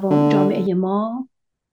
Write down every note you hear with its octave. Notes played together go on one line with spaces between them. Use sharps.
D3